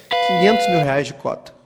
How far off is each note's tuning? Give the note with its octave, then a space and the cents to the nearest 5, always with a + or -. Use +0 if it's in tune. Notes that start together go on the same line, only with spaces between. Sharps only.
B4 +0 F5 +0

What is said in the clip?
500 mil reais de cota.